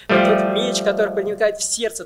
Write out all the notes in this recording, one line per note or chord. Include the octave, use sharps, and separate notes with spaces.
F3 G3 A3